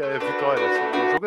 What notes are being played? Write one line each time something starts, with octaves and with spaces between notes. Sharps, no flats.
A3
D4 F#4 B4
A3
D4 F#4 B4
A3
D4 F#4 B4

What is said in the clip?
é vitória, assim. O jogo